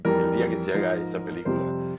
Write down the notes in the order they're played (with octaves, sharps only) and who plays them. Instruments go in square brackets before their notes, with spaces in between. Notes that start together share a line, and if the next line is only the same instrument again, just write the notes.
[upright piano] F2 E3 G3 A#4
G#2 F3
F2 C3 G3 C5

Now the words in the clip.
el día que se haga esa película